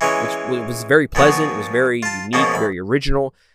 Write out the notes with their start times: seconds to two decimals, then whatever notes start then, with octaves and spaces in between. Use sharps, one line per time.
0.01 E3 G#3 C#4 B4 C#5
1.15 A#2 F3 B3 F#4
2.03 F4 A5
2.33 G#2 B2 F3 A#3 C#4
2.54 D2 B5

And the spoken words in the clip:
which was very pleasant. It was very unique, very original